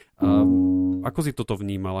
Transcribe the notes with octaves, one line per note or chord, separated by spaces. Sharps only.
F#2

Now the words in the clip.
A ako si toto vnímal?